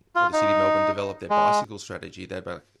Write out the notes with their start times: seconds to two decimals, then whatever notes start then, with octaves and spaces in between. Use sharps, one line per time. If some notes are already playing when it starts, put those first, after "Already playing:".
0.15 F4
0.33 D#4
1.30 G#3